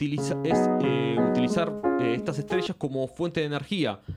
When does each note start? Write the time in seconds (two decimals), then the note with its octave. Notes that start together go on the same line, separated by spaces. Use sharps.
0.18 C#3
0.51 F#3 B3 D#4 G#4
0.83 C#3
1.17 F#3 B3 D#4 G#4
1.50 G#3
1.83 C#4 F4 G#4
2.17 G#3
2.50 F4 G#4